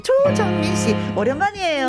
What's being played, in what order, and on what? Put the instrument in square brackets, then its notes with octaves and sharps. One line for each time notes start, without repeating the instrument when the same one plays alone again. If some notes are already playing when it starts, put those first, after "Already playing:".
[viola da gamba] G#2 F3